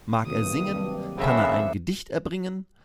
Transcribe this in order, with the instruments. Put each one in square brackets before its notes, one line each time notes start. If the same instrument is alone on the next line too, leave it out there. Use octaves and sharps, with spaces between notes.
[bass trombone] B1 [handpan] C3 D#3 A#3 [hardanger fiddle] D#6
[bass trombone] G2 [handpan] F#3 C4 D4
[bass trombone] C#3 [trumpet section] B3 C4 A4 [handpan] D4 A#4 F#5 [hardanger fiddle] E5